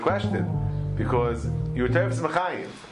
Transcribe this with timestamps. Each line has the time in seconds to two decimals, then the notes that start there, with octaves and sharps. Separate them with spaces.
0.09 G#2
0.24 G#2 G#3
0.31 G3
0.39 G#2 F3
0.47 D#3
0.54 G1 D3
0.69 G1
0.84 G1
0.99 C3
1.15 D2
1.28 D2
1.43 A#2 D#3
1.59 A#1
1.74 A#1
1.88 A#2 C4